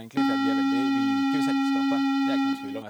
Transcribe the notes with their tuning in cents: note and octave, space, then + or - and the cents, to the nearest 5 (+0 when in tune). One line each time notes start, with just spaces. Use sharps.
C#4 -25